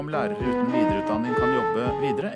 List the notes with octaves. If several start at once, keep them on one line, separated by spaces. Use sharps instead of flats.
G#3
B3
D#4
A4
G#4